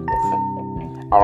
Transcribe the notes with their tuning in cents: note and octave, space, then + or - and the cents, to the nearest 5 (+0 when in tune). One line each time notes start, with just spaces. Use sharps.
A#5 -45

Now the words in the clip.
the thing. I